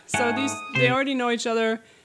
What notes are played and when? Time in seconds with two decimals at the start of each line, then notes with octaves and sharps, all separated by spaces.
0.14 G#2 A3 F#5 G#5
0.37 D#6
0.75 C3 C5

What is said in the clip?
So these they already know each other